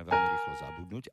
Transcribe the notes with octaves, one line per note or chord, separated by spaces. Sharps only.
A#4 G#5